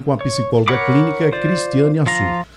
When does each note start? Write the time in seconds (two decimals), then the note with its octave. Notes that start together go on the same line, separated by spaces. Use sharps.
0.21 C#5
0.68 A#4 C#5 F#5 B5 D6
1.32 F4 C5 D5
2.06 F3 F4 A#5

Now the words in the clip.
com a psicóloga clínica Cristiane Assu.